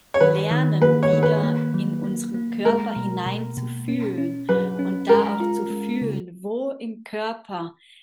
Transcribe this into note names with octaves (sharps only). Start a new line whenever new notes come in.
C#5
D#3 B4
D#3
A#3 B4
C#5
D#3
B4
A#3
F#3
A#3
A#3
G#3 A#4
B2
B2
B2
C#4
C#4
F#3 B4
C#4
G#3 A#4
F4
G#3
C#3